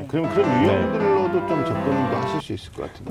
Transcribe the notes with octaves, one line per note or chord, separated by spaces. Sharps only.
G2 E4
C4
G2 D4
G3 C4
E3 C4
G2 D4
G2
F4
G3
E4
E3
G2 C4
D4
G2 C4
A#3
G3 A3